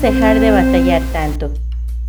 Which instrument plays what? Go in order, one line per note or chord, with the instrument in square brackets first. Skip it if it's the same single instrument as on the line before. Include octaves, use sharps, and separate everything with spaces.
[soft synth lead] C4 [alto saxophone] C5